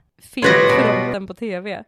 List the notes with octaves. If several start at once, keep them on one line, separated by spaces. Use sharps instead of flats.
G3 F4 F#4 B4 C#5 D#5
B2